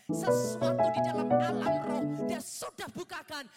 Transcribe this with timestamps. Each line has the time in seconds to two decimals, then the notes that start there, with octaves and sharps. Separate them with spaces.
0.09 E3 A3
0.27 B2 B4 D5
0.44 A3
0.61 B2 C#5 E5
0.78 A3 E5 G#5
0.96 B2 E5 G#5
1.14 G#3 B3
1.30 B2 D5 F#5
1.48 G#3 B3
1.65 D3 E5 G#5
1.84 G#3 B3
2.01 D3
2.18 G#3 B3